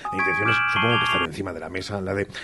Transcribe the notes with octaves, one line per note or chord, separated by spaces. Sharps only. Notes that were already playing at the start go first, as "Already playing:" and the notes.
G#5 D#6
C#6 D#6 G#6 B6 D7
D6 F6 G6 D7 E7 F#7
A5 C#6 C7 D#7 F#7 G7
D6 G#6 F7 G7
C#6 C7 F7